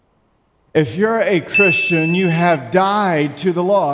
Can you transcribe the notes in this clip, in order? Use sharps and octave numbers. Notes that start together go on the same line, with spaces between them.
E7